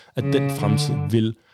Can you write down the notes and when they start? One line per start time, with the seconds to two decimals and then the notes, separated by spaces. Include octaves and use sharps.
0.21 C#3
0.60 D3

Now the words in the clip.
at den fremtid vil